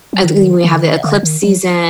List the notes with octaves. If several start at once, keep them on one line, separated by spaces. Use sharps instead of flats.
F#3
D#3
D#3
D3
D#3
D3
D#3
F#3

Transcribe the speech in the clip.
I think we have the eclipse season